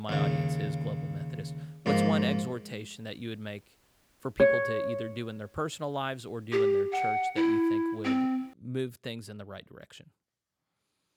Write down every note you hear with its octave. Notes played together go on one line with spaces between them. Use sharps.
D#2 C#3
G#2 F3 A#3
C#5
G4
F#5
E4
C4